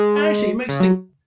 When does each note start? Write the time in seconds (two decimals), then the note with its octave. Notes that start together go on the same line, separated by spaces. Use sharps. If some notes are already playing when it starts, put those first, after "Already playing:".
Already playing: G#3
0.69 C#3
0.80 F#3